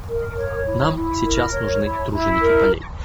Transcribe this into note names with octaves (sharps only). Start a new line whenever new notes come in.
A#4
C#5
E4
E4
A#4
C#5
E4
E4
A#4